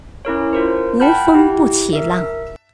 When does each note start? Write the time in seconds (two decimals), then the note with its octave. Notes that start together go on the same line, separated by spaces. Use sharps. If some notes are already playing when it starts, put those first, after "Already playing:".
0.25 C#4 E4 A#4 C#5
0.53 F4 A#4 C5
1.00 F#5 G5 A5 B5 F6 G6
1.34 E4 G4
1.93 A#4 E5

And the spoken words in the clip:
无风不起浪，